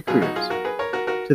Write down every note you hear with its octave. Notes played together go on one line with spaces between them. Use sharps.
B2 F#3 F4 G#4
D#4 F#4
F4 G#4
F#4 A#4
G#4 B4
A#4 C#5
F#4 A#4
F#4 A#4